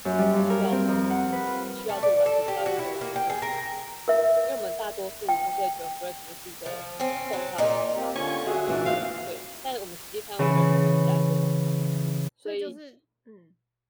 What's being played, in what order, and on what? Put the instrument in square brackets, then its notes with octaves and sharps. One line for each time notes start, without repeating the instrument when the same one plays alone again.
[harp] F#2
G3
G2
A#4
C4
F2
F#5
B4
F4
[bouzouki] A3
D5
A4
G4
F#4
E4
A#3
G5
G#4
A#4
[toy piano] A#4 E5
G5
[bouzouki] F3
C4 C#4
F#3
A#2 D#4
[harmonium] A#3 C4 G4
[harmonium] D3 F4 [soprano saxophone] C#4 [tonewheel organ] G#5 C#6
[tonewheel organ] F#4 E5 [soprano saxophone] G#4
[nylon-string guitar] A#2 E3 D4 [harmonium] D#4
[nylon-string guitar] C4 [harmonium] C5 [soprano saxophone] F5
[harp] C#3 E3